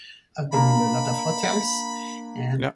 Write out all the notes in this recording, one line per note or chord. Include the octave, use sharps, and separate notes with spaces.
A#3 D4 A#4 B5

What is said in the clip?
I've been in a lot of hotels and yeah.